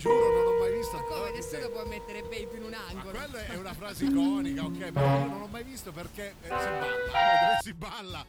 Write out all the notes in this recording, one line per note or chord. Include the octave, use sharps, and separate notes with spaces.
A#4 B4
C#4
F3
C#3
G3 B3 C4
B4
F5 G5 A#5